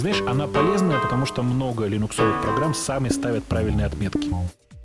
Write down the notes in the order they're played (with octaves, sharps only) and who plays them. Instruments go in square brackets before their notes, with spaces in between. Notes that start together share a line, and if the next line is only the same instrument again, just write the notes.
[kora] G2
F#3 G#3 A3
D#4 C5
D3 E3 B3 C#4
C4
[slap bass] C#4
F2
C#2
D2
D4
F2